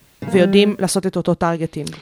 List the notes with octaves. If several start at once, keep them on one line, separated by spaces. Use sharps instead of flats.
C#3
A#3
C3
G3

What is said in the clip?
ויודעים לעשות את אותו targeting?